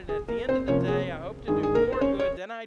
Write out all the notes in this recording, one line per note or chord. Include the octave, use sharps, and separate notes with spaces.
G#4
A#3 A#4
C4 C5
C3 F3 A#3 C#4 C#5
G#4
G2 D#3 G#3 G#4
G#4
A#3 A#4
C5
C#4 C#5
C#5